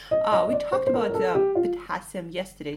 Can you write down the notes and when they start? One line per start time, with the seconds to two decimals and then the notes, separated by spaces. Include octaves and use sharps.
0.11 D#5
0.32 D#5
0.47 D#5
0.53 D5
0.73 C5
0.87 C5
0.94 A#4
1.09 A#4
1.14 A4
1.35 G4
1.55 F4